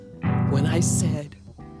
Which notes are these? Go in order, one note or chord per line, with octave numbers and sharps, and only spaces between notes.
E2 G2 B2